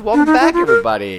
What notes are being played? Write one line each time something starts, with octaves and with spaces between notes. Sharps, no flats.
D4
D#4
E4
F4
A#4